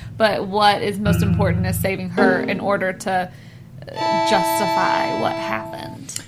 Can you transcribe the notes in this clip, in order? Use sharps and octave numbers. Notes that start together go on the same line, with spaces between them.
F2 A2 E3 F3
A3 C4 G4 A4 A#4 D#5
E4 A5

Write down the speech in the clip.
but what is most important is saving her in order to justify what happened.